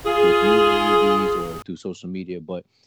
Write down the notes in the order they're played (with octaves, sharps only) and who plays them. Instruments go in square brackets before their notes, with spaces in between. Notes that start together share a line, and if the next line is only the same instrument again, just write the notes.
[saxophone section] F4 G#4